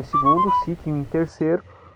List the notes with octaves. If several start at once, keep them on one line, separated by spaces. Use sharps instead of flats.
D6
C#6
C6
B5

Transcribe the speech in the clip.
em segundo, o City em terceiro,